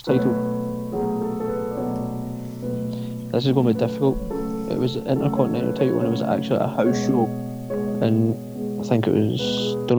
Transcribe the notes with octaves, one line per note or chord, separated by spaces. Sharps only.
B2 F#3 A3 B4
C#5
B4
B2 F#3 A3 G#4
A4
A4
B4
D5
B2 F#3 A3 C#5
B2 F#3 A3 B4
C#3 F#3 A3
B4
C#5
C#3 F#3 A3 A4
C#3 F#3 A3 A4
C#5
B4
C#5
C#3 F#3 A3 C#5
B2 G#3 C#5
B2 G#3 C#5
B2 G#3
B2 G#3 B4
G#4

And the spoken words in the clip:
title? This is going to be difficult. It was an Intercontinental title and it was actually a house show. And I think it was, don't